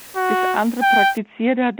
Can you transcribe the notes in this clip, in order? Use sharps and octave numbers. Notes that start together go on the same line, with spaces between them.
F#4
G5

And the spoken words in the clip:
das andere praktiziert hat.